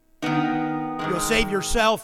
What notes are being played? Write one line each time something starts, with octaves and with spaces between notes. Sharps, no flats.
D#3 B3 D#4
G#2 D#3 G#3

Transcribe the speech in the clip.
You'll save yourself